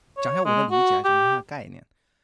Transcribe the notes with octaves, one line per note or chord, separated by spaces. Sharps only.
C#5
G#3
F#4
G4